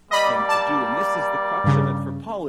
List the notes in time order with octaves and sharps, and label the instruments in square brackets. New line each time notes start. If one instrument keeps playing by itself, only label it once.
[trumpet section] G3 A#3 D5 [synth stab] D#5 B5
[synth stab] A5
G2 C#3